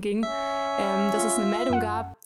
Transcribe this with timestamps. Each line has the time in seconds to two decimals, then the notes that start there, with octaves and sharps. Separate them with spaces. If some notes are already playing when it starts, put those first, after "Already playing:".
0.23 C#4 E5
1.14 F4
1.70 F#2 F#5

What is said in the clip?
ging, ähm, dass es eine Meldung gab,